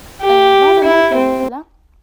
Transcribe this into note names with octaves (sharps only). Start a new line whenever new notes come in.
G4
E4
C4